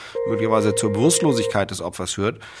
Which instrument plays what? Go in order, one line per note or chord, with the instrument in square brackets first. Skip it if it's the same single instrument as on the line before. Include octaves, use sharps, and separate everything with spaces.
[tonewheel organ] A#4 C5